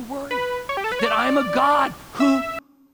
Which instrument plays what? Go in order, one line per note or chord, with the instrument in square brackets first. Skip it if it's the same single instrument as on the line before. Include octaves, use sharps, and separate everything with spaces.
[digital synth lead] B4
C#5
G4
A4
B4
C#5
D5
E5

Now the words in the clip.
worry that I'm a God who